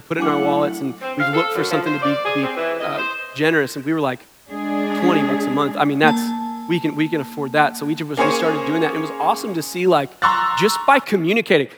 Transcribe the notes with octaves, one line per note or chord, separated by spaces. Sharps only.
F#3 A3 D4 E4 F#5 G#5 D6
C4
F5
A4
F#2
F3
C5
D5
G#4
C4
E3
D#5
C5
G#3 D4 G#4
A#3 G#5 A5
A#3 C#4 G#4 C5 C#5 G#5
A#5 C6 C#6 E6 F#6 A6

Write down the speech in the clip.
put it in our wallets and we look for something to be, be uh, generous. And we were like, 20 bucks a month. I mean, that's, we can, we can afford that. So each of us, we started doing that. And it was awesome to see, like, just by communicating.